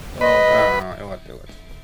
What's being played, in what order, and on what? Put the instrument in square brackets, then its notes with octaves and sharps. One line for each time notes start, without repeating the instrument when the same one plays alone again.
[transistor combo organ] B4 [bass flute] D#5